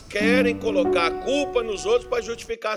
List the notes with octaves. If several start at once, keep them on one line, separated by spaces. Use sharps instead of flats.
G2
F#4